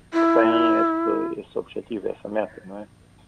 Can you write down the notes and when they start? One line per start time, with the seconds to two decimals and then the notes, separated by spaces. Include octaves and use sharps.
0.14 E4